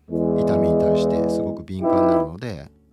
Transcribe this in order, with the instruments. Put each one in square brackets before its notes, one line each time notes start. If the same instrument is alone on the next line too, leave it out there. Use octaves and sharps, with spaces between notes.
[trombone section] E2 G#3
F2 D#4 E4 G4 B4